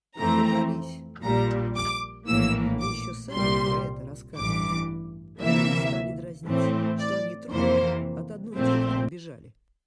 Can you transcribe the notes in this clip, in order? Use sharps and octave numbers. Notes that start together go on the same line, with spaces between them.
F2 E3 A3 C4 A#5
A#1 A#2 G3 A#5
D6
A#1 A2 E3 A#3 E6
D6
C2 A#2 G3 C6
A1 G2 E3 D6
D2 C3 E3 A#3 E5
A2 E3 A3 C4
D5
F2 C3 E3 A#3 C5
A#1 A#2 A3 C4 C5